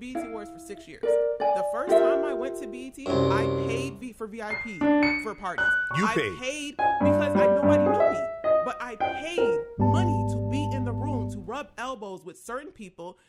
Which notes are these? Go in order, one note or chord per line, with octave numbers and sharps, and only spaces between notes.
E4 F5
A#4 D5
D5 G#5
F4 G4 A#4 E5
C2 F#2
C7
D4
C#7
F#6
C#6
G#5
G2
G3
G2
G#4
E5
D#5
G5
A#4
G#1 G#2 G3 B3 A5